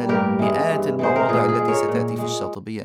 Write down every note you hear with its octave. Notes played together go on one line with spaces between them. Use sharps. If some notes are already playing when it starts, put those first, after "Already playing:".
Already playing: G3 A#3
G2 G4 A#4
E3 G#3
G2
E3 G#3 C5
A#4
A#2 F4 G#4
F4 G#4
G#3
A#4 C#5
A#2
G#3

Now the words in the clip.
المئات المواضع التي ستأتي في الشاطبية